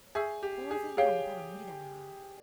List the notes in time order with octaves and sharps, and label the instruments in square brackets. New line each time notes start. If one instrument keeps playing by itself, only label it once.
[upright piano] G#4 [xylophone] E5 G#5 C#6 E6 G6
[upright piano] G4
G#4
[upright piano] G4 G5 [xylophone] G#4 C#5 F5